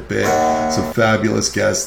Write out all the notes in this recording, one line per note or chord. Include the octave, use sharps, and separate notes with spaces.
D#2 D#3 E5 F#5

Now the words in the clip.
bit. So fabulous guests.